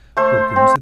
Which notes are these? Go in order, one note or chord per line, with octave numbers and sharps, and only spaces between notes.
A3 A4 C5
C4